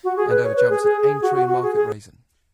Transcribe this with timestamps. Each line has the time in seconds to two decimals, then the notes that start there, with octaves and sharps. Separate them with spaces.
0.04 F#4
0.17 G#4
0.30 B4
0.44 C#5
0.56 B4
0.70 G#4
0.83 G#4
1.03 G#4
1.22 F#4
1.36 F#4
1.48 F#4
1.62 G#4
1.75 G#4